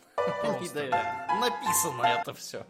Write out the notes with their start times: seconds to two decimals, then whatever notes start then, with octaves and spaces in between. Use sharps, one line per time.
0.18 B4 D5
0.92 F5 A5
1.29 G#5 B5
1.66 A5 C6
2.03 F5 A5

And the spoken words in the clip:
Просто, Да. Написано это все.